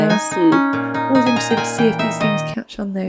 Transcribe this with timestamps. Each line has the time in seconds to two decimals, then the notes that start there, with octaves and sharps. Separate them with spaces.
0.10 D#4 G#5
0.31 D#4
0.52 C#4
0.73 A#2
0.94 D#4
1.15 D#4
1.26 G#5
1.36 A#2 A#5
1.50 G5
1.57 A#2 G#5
1.78 E3 G5
1.99 D#4 E5
2.20 D#3 D#5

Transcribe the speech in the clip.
of those. Hmm. Always interested to see if these things catch on though.